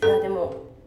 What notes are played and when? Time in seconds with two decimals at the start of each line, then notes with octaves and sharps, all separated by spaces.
0.02 A4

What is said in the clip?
いやでも